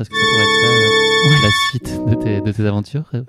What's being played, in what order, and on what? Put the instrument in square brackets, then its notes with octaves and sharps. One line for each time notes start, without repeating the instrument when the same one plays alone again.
[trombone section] C#2 G#2 A4 [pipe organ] C#6 A6
[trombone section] B2 F#3 D#4